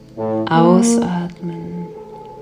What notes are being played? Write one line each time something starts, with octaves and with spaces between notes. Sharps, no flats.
A2
A#3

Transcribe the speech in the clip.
ausatmen.